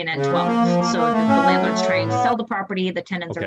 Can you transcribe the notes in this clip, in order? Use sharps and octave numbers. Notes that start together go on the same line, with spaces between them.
C#3
F3
A#3
F3
A#3
A#3
A3
C#4
F#3
A3
F#3
A2
B3